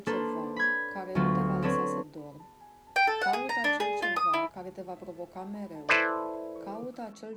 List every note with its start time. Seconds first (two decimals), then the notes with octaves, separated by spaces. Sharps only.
0.07 A#3 D4 A4 B4 C5
0.56 B5 G#6
1.15 D2 F#3 B3 F4
1.62 C4 D4 A4 B4 C#5
2.96 G5
3.07 A4
3.22 F#5
3.33 G#4
3.49 A#5
3.64 D4
3.80 G#4
4.02 F4
4.16 D#6
4.34 E4
5.89 E4 A4 B4 C5 D5